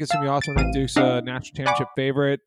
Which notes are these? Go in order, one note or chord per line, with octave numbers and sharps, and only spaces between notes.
F5 A5 E6
A6 D7
A1 C3 F5 D#7
C4 D4 E4 D#5 F5 F#5
D5 F#5 G#5 B5 C#6 D6